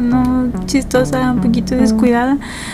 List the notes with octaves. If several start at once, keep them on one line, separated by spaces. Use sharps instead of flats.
C#3
F#3
D3
F#3
A3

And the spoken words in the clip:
no chistosa, un poquito descuidada.